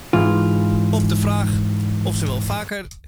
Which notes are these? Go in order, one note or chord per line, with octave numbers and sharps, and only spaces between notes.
G#2 E3 F4